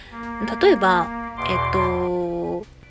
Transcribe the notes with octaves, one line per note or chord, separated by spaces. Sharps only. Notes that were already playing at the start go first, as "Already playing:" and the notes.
A#3
E2 B2 C6 D6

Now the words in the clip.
例えばえっと